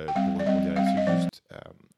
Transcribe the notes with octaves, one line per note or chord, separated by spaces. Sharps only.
G5
G3 C4 F5
D5
G3 C4 D#5
G3 C4 F5
F5
D#5
F3 C4 D5